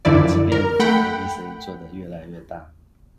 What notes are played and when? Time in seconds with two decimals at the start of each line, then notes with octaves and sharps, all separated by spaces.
0.05 F#2 D3 D#3 F3 E4 D5
0.52 A#4
0.79 A3 F#5 G5 B5